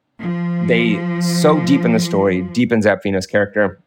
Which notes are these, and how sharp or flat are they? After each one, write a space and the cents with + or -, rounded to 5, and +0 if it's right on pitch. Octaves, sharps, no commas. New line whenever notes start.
F3 -15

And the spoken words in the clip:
They so deepen the story, deep in Zapfino's character.